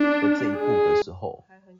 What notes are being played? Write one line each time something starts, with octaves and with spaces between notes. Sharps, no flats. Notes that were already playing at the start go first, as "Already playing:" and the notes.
Already playing: D4
G#4